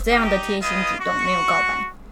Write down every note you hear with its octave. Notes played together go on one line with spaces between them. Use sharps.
D#4 G4
F4 G#4 B4 D#5 D#6
F#4 C#6